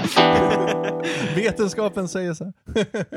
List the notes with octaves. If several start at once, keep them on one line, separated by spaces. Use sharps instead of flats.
E3 B3 D4 G4